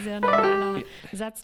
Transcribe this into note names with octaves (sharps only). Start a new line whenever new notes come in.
B4
D5
E5
A4
G4